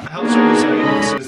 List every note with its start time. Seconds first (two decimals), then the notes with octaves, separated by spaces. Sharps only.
0.19 A#3 B3 D4 D#4 F#4 G#4
0.79 D3 G#3 C#4 D#5 B5